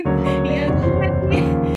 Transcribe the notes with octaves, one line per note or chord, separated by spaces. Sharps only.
D2 C#3 F#3 A#3 C#5
C#5
D5
F#1 E2 C3 C#5
C5
C#5
D#2 C#3 F3 A#3